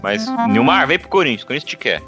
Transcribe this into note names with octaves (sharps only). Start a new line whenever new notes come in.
A3
C4
A#3
C4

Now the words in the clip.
Mas, Nilmar, vem pro Corinthians, o Corinthians te quer.